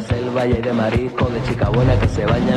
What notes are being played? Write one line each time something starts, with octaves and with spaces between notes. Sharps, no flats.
C3
A#2
C3
G1
F2
D#2
F#3